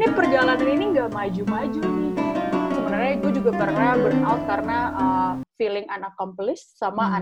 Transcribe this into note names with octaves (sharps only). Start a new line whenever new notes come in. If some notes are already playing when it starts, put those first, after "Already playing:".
A#2 C#4 D#4
D#4 F4
A#2 D4 E4
D4 E4
A#2
A#2
A3
F#3
C2 D4 E4
D#4 F4
F#3 D4 E4
C#4 D#4
G3
G3
F4
D#3 E4
D#4
C4 D4
D#3 B3 C#4
C4 D4
F2 D4 E4
F2
C3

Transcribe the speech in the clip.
ini perjalanan ini nggak maju-maju nih. Sebenarnya gue juga pernah burn out karena uh, feeling unaccomplished sama Hmm.